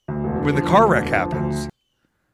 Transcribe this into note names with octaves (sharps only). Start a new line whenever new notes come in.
D2
E1
D3
F3
D2
E1
D3
F3
D2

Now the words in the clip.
when the car wreck happens,